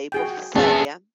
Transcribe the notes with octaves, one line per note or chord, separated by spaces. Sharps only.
F#4 G#4 G5
B3 C#4 G#4 A5